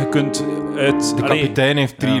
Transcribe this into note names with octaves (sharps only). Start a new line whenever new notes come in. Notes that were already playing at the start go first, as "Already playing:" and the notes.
Already playing: D#4 G4
G#3
D3
G#3
D3 D4 F4
G#3
G#3